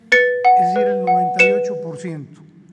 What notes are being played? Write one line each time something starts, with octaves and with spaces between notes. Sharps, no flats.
B4 A6 C#7
F#5
B4
F#5
B4 C#7 E7